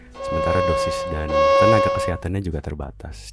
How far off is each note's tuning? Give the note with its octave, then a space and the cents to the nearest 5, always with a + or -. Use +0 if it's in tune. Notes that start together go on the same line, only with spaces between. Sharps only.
C#5 -30
C#5 -15